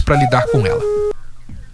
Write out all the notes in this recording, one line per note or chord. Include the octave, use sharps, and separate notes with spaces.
F#5
D#5
A#4
G#4
A#4
G#4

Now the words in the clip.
para lidar com ela.